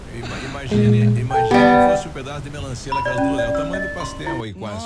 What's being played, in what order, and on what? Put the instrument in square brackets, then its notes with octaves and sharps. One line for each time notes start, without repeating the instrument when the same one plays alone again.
[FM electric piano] A#2 G#3
A4 G5
[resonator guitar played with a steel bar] G3 B3 [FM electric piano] G4
[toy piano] B5
D5
C#4
D5
E6
D#5
C6
E4